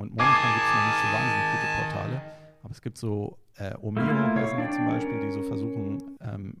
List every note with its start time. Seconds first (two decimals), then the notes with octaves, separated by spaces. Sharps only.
0.20 D#3 G#4 G#5 A5 D6 G#6 C7
3.97 A3 A#3 E4 F4 F6
4.36 C#5 F5
4.58 D4 D5 G5
4.90 C#4 A#4